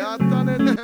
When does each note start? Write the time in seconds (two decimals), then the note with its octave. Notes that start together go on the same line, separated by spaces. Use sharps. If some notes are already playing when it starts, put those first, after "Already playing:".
Already playing: C4
0.20 C#3 F#3 A3
0.59 F#3 A3 C#4